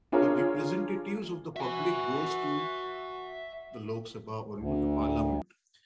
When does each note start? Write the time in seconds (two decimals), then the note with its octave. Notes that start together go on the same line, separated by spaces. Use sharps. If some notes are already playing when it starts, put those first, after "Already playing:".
0.12 D4 F4 G#4 A#4 C#5
1.56 F#4 E5 G#5
4.58 D2